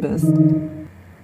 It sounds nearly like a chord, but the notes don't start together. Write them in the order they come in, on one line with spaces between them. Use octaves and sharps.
E3 D3 D#4